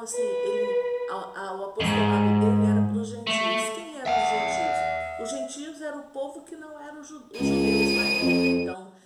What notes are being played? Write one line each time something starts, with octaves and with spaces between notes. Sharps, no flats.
B4
F2 G#2
A3
E5 F#5
C#2 D#7
F2